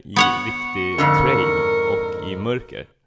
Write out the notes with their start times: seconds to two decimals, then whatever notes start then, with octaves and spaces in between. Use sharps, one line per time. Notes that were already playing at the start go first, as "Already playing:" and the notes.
0.16 B3 C#5 F#5 C#6
0.98 F2 G#2 D3 A#4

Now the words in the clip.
i riktig trail och i mörker.